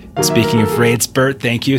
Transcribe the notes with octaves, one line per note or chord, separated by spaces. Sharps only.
D#3 F#3 A#3 F5
E5
A#4
A4
G#4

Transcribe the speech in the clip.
Speaking of raids, Bert, thank you.